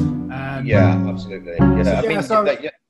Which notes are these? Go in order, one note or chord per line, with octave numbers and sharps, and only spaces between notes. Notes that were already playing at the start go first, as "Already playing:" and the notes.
Already playing: F2 D3 F3 B3 D4
G#2 F#3 C#4
C#2 C#3 F#3 C#4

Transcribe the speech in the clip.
Um, yeah, absolutely. Yeah, so, I yeah, mean, so, that, yeah.